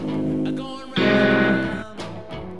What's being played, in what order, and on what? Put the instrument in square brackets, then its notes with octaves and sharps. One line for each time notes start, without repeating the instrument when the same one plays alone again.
[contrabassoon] G#1
[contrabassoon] C2 [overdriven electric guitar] F#3 G#3